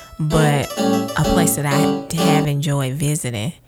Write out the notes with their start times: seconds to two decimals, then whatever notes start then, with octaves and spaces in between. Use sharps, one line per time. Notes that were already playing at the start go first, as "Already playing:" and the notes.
Already playing: E5
0.30 B2 A3 E4
0.63 E5
0.70 D5
0.77 A2 G3 C#4 C#5
0.93 E5
1.08 D5
1.24 A2 G3 C#4 E5
1.71 D3 G3 C#4 E4
2.18 D3 G3 C#4 E4 D5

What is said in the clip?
but a place that I have enjoyed visiting.